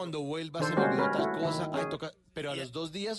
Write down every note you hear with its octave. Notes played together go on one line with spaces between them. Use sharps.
D#3 D4 A4 C5
G3 G#3 A#3 C#4 F#4 C5
C#4 A#4 B4
A3 E4 F#4
D#3 E4
C#4 G#4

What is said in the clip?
cuando vuelva, se me olvidó tal cosa, ay toca, pero a Y- los dos días,